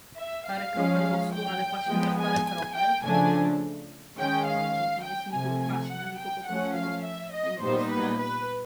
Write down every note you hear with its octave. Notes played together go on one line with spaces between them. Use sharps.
E5
F5
F3 G#3 C#4
G5
F3 G#3 B3
G#5
G#5
G5
C#3 F3 A3 D4 G#5
D#3 G#3 C#4 G5
F5
G5
C3 F3 A3 G#5
G#5
F#5
G5
F3 A3 C#4 F#5
F5
E5
D#5
A#2 G3 B3 D#4 C5
B4
B4